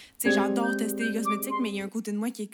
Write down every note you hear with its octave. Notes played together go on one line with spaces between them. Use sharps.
G#3 C4 G4 D5 G#6
G6
G6
D6
C6